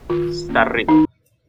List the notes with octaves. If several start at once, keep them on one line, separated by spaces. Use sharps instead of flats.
D#3 F4
A#3 C#4
D#3 D#4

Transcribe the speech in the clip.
Está rico.